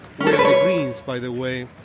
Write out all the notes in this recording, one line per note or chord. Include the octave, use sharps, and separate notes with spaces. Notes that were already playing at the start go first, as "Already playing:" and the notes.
C#4
A4
C#5
B4
C#5